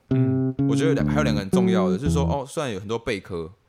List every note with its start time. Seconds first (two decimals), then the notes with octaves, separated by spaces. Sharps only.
0.11 C3
0.59 C#3
0.99 D2
1.53 F#3
2.06 E2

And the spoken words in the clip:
嗯，我觉得两还有两个很重要的，就是说哦，虽然有很多备科，